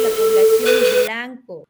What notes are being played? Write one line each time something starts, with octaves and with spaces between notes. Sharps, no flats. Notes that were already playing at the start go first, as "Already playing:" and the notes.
Already playing: A4
B4
B4